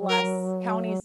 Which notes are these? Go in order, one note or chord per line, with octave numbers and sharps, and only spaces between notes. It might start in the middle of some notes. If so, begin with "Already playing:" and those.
Already playing: F#3
A#4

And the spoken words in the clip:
less counties